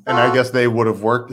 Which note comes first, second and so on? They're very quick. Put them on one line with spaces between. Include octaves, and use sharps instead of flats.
A4 F4 F#4